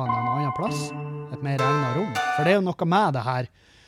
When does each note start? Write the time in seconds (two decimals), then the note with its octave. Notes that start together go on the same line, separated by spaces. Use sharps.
0.06 F#5 C6
0.66 D3 E7
1.58 A4 C5 E5
2.15 D5 F#5 D#6